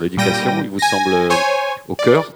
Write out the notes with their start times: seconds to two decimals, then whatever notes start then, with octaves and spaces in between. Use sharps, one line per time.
0.17 A#2 G3 G5 A#6 D#7
0.79 G#5 A#6
1.30 C5 C#5 G#5 G#6
1.99 D5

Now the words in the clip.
l'éducation, il vous semble au cœur